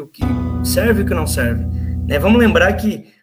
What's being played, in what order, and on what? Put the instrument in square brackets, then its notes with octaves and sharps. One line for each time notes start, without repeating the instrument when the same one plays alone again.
[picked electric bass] B1 E2 A#2 B3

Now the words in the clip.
o que serve e o que não serve. Né? Vamos lembrar que